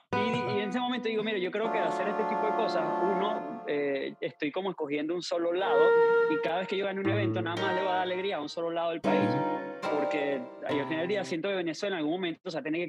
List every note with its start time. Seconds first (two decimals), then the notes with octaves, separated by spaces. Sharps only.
0.13 B3
1.63 F3 F#3 A3 D4 F4
5.63 A#4
7.05 A2
7.57 D#4 G4 A#4 C#5
9.04 D3 G3 C#4 D#4 F4 B4
9.82 D#4 E4 G4 A#4 C5 D5
10.69 C3 E4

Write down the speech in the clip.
Y, en ese momento digo, mira, yo creo que hacer este tipo de cosas, uno, eh, estoy como escogiendo un solo lado y cada vez que yo gane un evento, nada más le va a dar alegría a un solo lado del país. Porque al final del día siento que Venezuela en algún momento o sea, tiene que